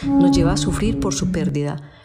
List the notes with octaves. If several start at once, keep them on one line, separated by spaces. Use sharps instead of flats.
D#3 C#4
D3
D3
C#3
F#3